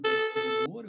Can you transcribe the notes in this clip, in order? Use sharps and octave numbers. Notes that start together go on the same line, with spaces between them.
A4
A4